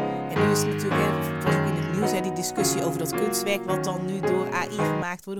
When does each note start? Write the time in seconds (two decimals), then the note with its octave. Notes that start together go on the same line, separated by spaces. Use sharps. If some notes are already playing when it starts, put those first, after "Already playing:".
Already playing: C#3 F3 G#3 B3 D#4
0.36 G#2 D#3 G#3
0.91 F#2 D#3 A#3 C#4
1.46 F#2 D#3 G#3 C#4
2.02 F#3 B3 D#4
2.57 D#2 C#3 F#3 C#4 F4
3.13 F#3 A#3 F4
3.68 D#3 F#3 C#4
4.23 B2 G#3 C#4 G#4
4.78 D#3 G#3 D#4 G#4 B4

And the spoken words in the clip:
En nu is het natuurlijk, hè, het was ook in het nieuws, hè, die discussie over dat kunstwerk wat dan nu door AI gemaakt wordt.